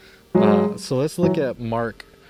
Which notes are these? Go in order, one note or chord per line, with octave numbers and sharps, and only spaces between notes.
F#3 G#3
E3 F#3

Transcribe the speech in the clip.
Uh, so let's look at Mark